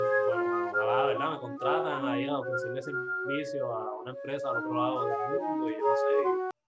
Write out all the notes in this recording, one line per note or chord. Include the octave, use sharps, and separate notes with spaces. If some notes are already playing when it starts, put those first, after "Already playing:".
Already playing: G#4 C5
G#6
F4 F6
D#6
G#4 C5 F6
D#6
C#4 C#6
F#4 C5 D#6
C6
C#4 C#6
F#4 C5 F#6
F6
F#6
F#4 F6
C#5
F#4
C#5
D#6
D#4 F6
C#6
G#4 C#5 D#6
F5
F#5
D#4 G#5
G#4 C#5 A#5
C#6
F#4 C6